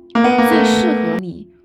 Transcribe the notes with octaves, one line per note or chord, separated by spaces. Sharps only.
A#3
B3
A#3
A3